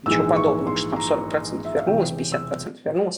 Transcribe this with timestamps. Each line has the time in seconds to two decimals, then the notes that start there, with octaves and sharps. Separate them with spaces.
0.06 A#1 G#2 E3 G#3 E6
0.36 C#6
0.67 C6
0.96 A#5
1.65 E5
1.76 F5
1.87 E1 E2 C3 E3 G5
2.32 E6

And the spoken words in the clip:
Ничего подобного, что там 40% вернулось, 50% вернулось.